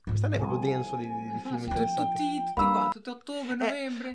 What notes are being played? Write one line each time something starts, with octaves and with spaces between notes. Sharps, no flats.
G#2 F4
C2 F2 G3 G#5
F3 F4 G5
G2 G3 A#3 F5 B5 E6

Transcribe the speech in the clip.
Quest'anno è proprio denso di, di Ah, film sì, interessanti. tutti, tutti qua, tutti Eh, ottobre, novembre.